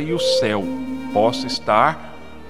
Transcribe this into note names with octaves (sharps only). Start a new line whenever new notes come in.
A#4
C5
C4
C4
C4
C4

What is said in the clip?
e o Céu. Posso estar